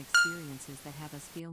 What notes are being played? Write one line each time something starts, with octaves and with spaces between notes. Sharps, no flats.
F6